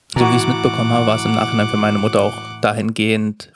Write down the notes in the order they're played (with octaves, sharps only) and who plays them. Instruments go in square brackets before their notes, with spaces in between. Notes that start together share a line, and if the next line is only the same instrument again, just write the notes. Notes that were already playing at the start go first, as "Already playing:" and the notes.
[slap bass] A2 E3 [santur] F#4 A#5 [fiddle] F#5 D6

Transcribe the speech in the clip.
So wie ich es mitbekommen habe, war es im Nachhinein für meine Mutter auch dahingehend